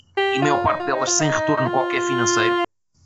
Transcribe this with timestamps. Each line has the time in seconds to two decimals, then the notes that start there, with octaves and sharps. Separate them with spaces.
0.17 G4
0.42 F4
0.66 D#4
0.80 F4
0.93 D#4
1.07 F4
1.20 D#4
1.57 D#4
1.65 F4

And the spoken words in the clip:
e a maior parte delas sem retorno qualquer financeiro.